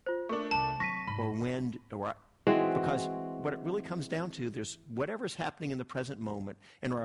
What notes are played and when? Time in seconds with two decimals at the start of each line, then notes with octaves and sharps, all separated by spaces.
0.06 F4 C5
0.29 A3 D4 A#4 C#6
0.51 C2 D3 A5
0.80 F#3 C4 C#6 A#6 B6 D#7
1.07 G#2 B5
2.47 E3 G#3 C4 F#4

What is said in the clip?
or when or because what it really comes down to, there's whatever's happening in the present moment and our